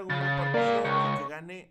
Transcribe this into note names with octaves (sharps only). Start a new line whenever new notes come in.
C#3 A6
A#3 D5 F5
C#2 C#6